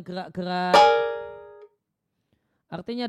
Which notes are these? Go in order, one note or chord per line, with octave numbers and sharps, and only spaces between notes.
G#4 A#4 D5